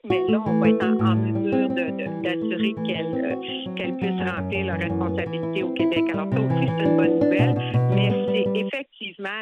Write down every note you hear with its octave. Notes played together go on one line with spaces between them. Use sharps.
F#4
A3
E3
A3
F#4
A2
G3
G3
C4
C4
G3
E3
E3
A3
A3
E3
E3
C4
F#4
C4
F#3
C4
F#3
F#2
F#2
F#2
E3
F#2
B3
E3
E4
C4
E4
E4
G3
C3
E3
E3
D4
B3
D4
B2
B2
B2
G3
B3
G3
G3